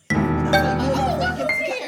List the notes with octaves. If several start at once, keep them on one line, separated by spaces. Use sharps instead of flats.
E1 D#2 B6
D5 G5 G6
C7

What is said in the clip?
Oh, that's why They're you like, warm up oh, before you get here.